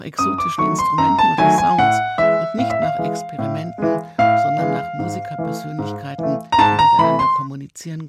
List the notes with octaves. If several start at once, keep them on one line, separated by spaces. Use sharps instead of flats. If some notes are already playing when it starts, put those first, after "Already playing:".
F#2 D#6
D6
D#3 F#3 A3 C#6
C6
F#2 A#5
A5
D#3 F#3 A3 G#5
G#5
A2 F#5
E3 G#3 E5
A2 F5
E5
F5
E3 G#3
A2
E3 G#3
A2 F5
E3 G#3
G#2
E3 A3
G#2
E3 A3
A#5
G#2 A5
A#5
E3 A3 B5
C6